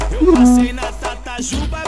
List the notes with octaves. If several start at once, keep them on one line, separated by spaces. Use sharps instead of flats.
D#4
F#4
E4
B3